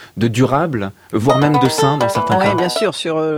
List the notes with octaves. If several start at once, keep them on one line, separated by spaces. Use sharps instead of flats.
D#5
B2
B3
D#3
A4
G3
E3
F#3
E3
B2
E5